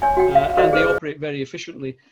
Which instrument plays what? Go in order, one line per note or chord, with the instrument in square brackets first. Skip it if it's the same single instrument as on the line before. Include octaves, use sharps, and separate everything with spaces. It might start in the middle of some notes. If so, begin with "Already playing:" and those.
[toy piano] C#5 G#5
F#4 G5
F5
F#4 A4 C5 D5 D#5
G#4 B4 C5